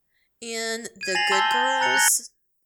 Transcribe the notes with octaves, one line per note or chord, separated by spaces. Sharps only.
G#6 D#7
G#5 A6 A#6 C7 F7 F#7
G#5 A5 C6 E6 G6 G7
A#5 F#6 A6 C#7 F7 G7
F#6 G#6 A#6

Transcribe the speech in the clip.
in the Good Girls